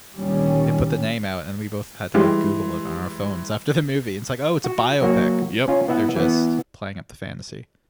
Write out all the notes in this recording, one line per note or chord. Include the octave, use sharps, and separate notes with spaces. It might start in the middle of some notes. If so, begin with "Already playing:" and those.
D2 A#2 D#3 G3 C#4
E3 G3 G#3 C6
F#4
F#3 A#3 F#4
C#4 F4
B3 E4 E5 F#5
E3 B3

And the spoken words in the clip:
it put the name out, and we both had to like Google it on our phones after the movie. It's like, oh, it's a biopic. Yep. They're just playing up the fantasy.